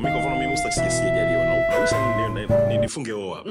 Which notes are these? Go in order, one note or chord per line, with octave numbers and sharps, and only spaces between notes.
D#3 F5
B2 E3 E5
B4
A2 C6
A2 C#3 G3 D5